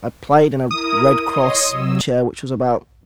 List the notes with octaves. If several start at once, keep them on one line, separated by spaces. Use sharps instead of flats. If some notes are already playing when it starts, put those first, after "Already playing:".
E4 A#4 D#6
C#5 D#5 C6
C3 F#3 E6